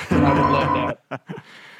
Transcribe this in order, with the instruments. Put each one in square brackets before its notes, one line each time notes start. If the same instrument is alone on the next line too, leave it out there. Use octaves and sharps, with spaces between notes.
[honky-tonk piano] F#1 E2 D3
B5
C6
B5